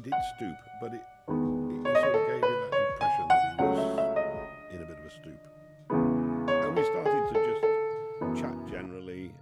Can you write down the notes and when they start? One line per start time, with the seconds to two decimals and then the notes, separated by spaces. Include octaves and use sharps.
0.12 F#5
1.28 E2 D#3 G#3 B3
1.85 C#5
1.95 D#5
2.03 C#5
2.14 A4
2.43 B4
2.72 C#5
3.01 G#5
3.30 F#5
3.59 C#2 C#3 F#3 A3 F#5
3.78 E5
3.98 E5
4.16 D#5
5.90 E2 C#3 E3 G#3 B3
6.48 C#5
6.76 A4
7.05 G#4
7.35 A4
7.63 A4
8.21 F#2 E3 B3